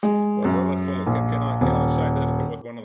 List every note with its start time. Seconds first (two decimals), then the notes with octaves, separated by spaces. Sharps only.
0.03 G#3
0.45 F#2
1.07 A#1
1.61 D#1